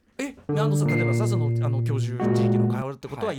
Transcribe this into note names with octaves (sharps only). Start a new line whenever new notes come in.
D3
A#2 C7
A#2 G#3 F#4